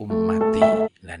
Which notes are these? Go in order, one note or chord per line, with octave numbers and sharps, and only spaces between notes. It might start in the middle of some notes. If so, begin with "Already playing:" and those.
A3
A3 A4
E5
A3